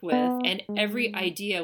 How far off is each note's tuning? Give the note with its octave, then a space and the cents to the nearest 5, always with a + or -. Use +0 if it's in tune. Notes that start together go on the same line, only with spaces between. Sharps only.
B3 +20
G#3 -5